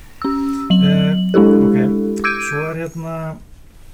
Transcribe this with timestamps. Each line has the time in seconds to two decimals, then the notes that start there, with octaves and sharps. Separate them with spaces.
0.22 C#4 E6
0.70 F#3 F#7
1.34 G#3 D4 E4 G4 A4
2.24 D6 E6 G6 G#6 D7 D#7